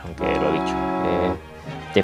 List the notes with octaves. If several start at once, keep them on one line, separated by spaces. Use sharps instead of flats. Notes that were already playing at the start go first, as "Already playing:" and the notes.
F#3 C#4 E4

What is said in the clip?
aunque lo dicho. Eh, te